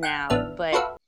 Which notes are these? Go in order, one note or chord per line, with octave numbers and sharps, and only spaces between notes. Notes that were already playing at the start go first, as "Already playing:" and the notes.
F#5 G5 G6 G#6
A1 B3 D4 E5 F6
F4 F#4 A4 B4 E5 F5